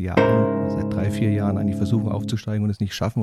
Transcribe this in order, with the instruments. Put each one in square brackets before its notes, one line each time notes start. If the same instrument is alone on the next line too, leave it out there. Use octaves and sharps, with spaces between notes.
[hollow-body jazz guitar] G#2 C#3 E4 A#4 C5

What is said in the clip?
Jahren, seit drei, vier Jahren eigentlich versuchen aufzusteigen und es nicht schaffen.